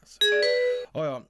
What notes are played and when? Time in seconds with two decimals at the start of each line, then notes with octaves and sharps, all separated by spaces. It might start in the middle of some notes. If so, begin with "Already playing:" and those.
0.21 G#4
0.32 D5
0.43 B4